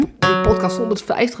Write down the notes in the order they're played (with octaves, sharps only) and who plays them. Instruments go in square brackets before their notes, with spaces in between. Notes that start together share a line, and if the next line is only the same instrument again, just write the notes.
[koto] F#3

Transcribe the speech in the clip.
die, die, podcast 150...